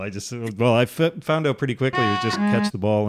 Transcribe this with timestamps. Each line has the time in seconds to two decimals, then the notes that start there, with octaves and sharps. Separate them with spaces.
1.94 F#4
2.37 G#3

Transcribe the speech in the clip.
I just well, I f- found out pretty quickly it was just catch the ball